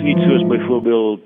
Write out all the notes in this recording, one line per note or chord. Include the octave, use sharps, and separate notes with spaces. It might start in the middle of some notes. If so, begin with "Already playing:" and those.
Already playing: G#2 E3
F3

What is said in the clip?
iets soos byvoorbeeld